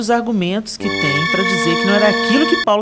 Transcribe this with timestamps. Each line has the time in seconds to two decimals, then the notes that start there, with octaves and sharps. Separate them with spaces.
0.80 G2 C#6 A6 C#7
1.28 A#3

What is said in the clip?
os argumentos que tem para dizer que não era aquilo que Paulo